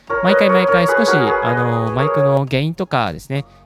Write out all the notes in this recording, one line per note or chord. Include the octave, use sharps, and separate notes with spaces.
A#4 C#5
B4 D#5
A#4 C#5
A#4 C#5
G#4 B4
F#4 A#4
G#4 B4
B4 D#5
A#4 C#5